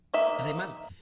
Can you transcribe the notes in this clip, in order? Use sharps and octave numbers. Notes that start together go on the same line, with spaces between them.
A#3 D#4 E5